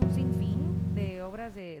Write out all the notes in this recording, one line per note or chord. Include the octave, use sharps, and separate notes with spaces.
F#2 A#2 E3 F#3